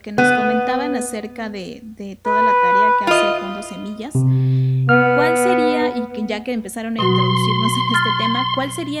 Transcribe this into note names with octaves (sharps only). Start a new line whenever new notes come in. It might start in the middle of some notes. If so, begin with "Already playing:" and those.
B3
B4
F4 D#5
C3
B3 F6
B2 F#3 F#4 C6
F6 A6